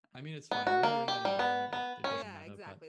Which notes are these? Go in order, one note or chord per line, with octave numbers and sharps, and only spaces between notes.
B3
F#4
A#3
G4
G3
B3
B3
C#4